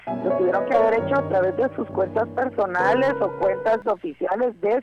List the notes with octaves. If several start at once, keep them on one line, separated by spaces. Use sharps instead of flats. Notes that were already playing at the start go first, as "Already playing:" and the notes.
B2 G3 A#3 C#4 E5 G#5
C#5 E5
B4 D#5
A#4 C#5
G2 D#3 G3 C#4
G2 E3 A#3
C#3 G#3 C#4 B4
A#4
B4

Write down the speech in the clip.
Lo tuvieron que haber hecho a través de sus cuentas personales o cuentas oficiales de